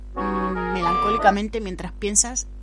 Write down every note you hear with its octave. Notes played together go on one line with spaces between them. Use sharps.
B3 C#4 D#4 F#4 G#4 C#5
G#4 A#4
C#2 A#2 D3 B3 D6
D4 E4 G4 B4 D#5